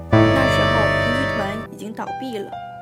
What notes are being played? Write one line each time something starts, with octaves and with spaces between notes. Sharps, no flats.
G1 A2 D#4 C#5 D5 E5